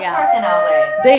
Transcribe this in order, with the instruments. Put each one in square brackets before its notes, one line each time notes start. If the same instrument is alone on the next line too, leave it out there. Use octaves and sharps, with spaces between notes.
[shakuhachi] G5
F5
D#5
G5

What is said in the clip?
yeah. work in LA. They